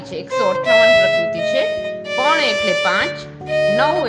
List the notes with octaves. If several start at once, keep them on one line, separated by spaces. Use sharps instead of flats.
C5
E5
D#5
D5
D#5